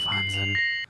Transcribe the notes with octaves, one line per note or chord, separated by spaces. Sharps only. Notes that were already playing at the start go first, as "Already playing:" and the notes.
Already playing: F#7
C7
F7
A#6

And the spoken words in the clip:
Wahnsinn.